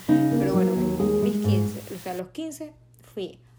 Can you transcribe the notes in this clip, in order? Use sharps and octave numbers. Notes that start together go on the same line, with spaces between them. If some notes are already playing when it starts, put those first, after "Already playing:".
C#3 D#4
A#3
F#3
D#2
G#3 G#4
G#3
G#2